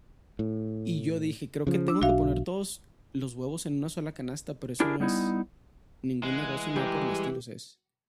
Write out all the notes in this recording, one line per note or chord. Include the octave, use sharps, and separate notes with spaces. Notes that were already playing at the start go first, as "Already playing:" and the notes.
A2
C#3 F3
D4 E6
B1 F#4 E5 F5
D4 E4 G4 G#4 A#4 E5
G3 B3 D#4 E4
E3 G#3 F#5
E3 G3 G4 G#4 A#5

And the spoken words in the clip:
Y yo dije, creo que tengo que poner todos los huevos en una sola canasta, pero eso no es ningún negocio y nada por el estilo, es